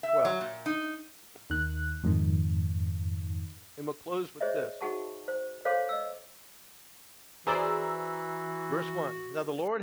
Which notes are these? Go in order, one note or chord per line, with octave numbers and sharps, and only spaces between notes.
E5
F#3
A#2
D#4
D#2 D#3 F#6
F2 G#2 D#3
G#4 C5 C#5 D#5 E5
D#4 F#4 G#4 F#5 A5 C#6
C5
A4 C5 C#5 F5 C6 D6
D#5 E6
E3 F#4 G#4 C5 D5 A#5 E6